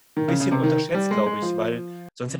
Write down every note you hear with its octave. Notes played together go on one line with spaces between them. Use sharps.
D#3
C#3
C#3
C3
D#3
G3
G#3
G#3
F3